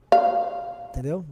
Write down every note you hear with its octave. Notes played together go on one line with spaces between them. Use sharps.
F5